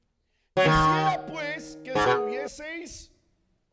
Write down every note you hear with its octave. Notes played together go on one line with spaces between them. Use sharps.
F#3
D#3
G#2
B2